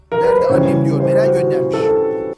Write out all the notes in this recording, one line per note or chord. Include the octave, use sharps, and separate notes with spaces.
A#4
B4
C5
C#3 E3 G3 C#5
C5
F#4
A4